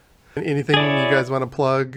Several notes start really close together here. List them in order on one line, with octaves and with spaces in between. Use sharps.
G#4 D5 E4 C#5